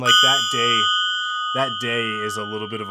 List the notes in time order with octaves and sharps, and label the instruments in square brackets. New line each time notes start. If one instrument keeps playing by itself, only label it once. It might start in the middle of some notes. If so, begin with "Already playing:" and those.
[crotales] D#6 F#6 F#7 G7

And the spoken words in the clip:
like that day, that day is a little bit of